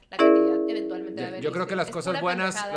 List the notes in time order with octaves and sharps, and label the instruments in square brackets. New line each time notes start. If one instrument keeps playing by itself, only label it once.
[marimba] C#4 E4 G#4 A#4 D5 E5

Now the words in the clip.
La creatividad eventualmente va a Yo, venir. yo creo que las Es cosas buenas, pendejada.